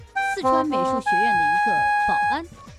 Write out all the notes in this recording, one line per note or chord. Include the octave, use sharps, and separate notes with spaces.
G5
C4
C4
G#5